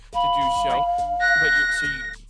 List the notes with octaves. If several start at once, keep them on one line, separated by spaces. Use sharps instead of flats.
F5 B5
F#6 A#6